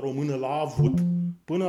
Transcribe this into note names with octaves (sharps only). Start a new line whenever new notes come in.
D3
C4
F3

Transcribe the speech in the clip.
Română l-a avut până,